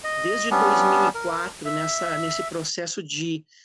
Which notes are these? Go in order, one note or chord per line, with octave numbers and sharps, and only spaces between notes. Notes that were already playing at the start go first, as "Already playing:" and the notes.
D#5
G3 B3 C#4 D4
A#4
E5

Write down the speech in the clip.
desde 2004 nessa nesse processo de